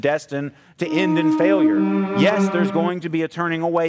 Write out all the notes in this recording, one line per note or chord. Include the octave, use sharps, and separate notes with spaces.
D#4
G3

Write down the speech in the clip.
destined to end in failure. Yes, there's going to be a turning away.